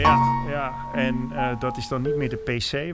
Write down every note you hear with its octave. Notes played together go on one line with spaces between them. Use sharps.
C3 A#3 A#5 C#6
A#3
F#5 G#5
A4